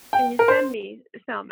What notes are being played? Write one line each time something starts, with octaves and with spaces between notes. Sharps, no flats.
G5
A#4
C5